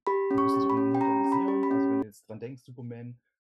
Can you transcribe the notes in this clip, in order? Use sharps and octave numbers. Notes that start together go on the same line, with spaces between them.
G4 B5
C#4
C#6
G4
B5
C#4
G5
G4 A#5
C#4
B5
G4
B5
C#4